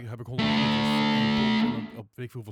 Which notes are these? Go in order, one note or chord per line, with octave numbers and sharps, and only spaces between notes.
A3 D4